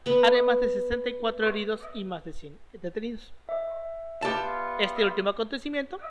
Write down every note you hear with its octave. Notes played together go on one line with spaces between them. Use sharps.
B3 B4
E5
G3 B3 F4 G4 A5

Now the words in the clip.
además de 64 heridos y más de 100 detenidos. Este último acontecimiento